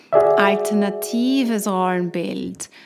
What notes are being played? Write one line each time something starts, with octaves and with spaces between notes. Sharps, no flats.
F#4 G#4 D5 E5